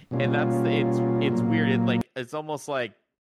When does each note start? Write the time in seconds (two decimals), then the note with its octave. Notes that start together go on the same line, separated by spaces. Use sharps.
0.11 B2 G3 A#3 C#4 F4
1.29 A#2 F#3 A#3